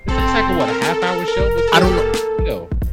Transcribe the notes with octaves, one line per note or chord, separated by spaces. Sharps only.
C4 A4
A4
A4
A#4
A4
A#4
A4
A#4
A#4
A4
G4
A#3 A4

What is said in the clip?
It's like a what a half hour show, but still, I don't know. Still.